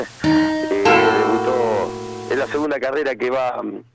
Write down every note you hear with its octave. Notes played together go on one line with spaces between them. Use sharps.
D#4
A2 A#3 F#4 A4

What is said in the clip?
eh, debutó es la segunda carrera que va